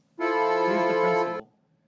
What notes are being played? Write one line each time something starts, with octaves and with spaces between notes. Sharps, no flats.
F3 E4 F4 A4